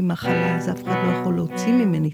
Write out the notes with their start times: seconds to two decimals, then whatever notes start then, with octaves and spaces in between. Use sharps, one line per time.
0.23 B2 G3 B3
0.86 B2 F#3 B3 F#4
1.50 F#3 B3 F#4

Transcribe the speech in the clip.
מחלה, אז אף אחד לא יכול להוציא ממני